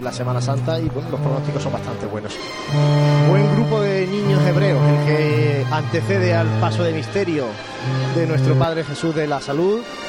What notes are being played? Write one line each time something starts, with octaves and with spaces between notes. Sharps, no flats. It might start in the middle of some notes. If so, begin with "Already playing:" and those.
B2
D3
D3
D3
D3
B2
A2
C3
C3